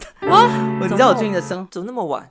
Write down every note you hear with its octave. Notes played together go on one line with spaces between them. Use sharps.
G4
C#3 F#3 A3 A4